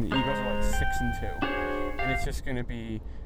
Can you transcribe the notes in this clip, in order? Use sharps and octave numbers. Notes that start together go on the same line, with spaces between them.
G#3 C5 A#5
G5
D4 F#4 G#4 C5 C#5
G4 F5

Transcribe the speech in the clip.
the Eagles are like six and two, and it's just going to be